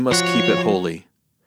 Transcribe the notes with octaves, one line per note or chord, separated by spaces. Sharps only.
F3 F#4 C#5